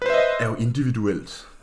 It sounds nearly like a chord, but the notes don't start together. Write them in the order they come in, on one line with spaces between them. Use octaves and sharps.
B4 C5 E5 D#5